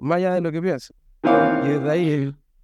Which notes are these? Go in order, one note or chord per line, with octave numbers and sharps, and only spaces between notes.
D#3 E3 C4 C#5 F5 D6